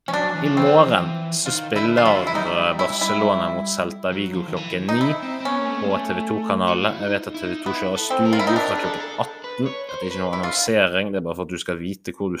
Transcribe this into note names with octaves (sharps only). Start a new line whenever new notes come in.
F3 C#4
F#3 D4
E3
F3
E3 C4
F3
E3
F3
E3
D#3 F4
D3 E4
F4
F#3 E4
E4
G3 D#4
E4
E4
F#3
F3
D#3
E3
D#4
E4
C4
C4
B3 C#4
A#3
A3
G#3
A3
F#4
F4
E4
D#4
E4
D#4
B3 E4
A4
C4
A#4
F4
E4
D#4
D4 A#4
G#4
A4
G#4
A4
B4
C#5
C5
A#4
B4
E4
F4